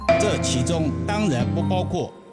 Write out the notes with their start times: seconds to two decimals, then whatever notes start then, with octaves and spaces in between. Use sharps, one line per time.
0.09 F2 A#2 E3 C4 E5
1.39 G2 C#3 G3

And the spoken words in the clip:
这其中当然不包括